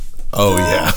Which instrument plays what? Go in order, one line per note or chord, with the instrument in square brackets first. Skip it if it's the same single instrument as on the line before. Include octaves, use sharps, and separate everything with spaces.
[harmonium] D#4 [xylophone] C5 B5 G6
[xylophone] A5